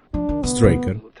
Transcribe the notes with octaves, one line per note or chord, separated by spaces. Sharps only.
F3 D4
D#3
D3 B3
B2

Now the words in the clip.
Straker